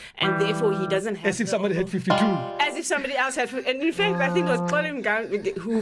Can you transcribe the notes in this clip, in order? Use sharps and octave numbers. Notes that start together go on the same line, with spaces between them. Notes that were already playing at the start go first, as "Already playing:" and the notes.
E3 G3
G3 G#3 F4
F3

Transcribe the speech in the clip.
and therefore he doesn't have As if somebody had 52. as if somebody else had, and in fact, I think it was Colin Gunn who